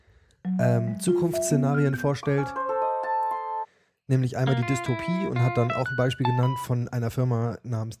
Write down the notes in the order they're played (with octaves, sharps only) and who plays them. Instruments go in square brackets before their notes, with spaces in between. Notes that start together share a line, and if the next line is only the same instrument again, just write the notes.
[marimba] F#3
E5
G#3
F4
E5
B3
F6
G6
[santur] D6
C#4
C5
A4
D#5
A5
C6
[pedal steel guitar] A#3
F4
E4
F4
E5
F#6
A5
B5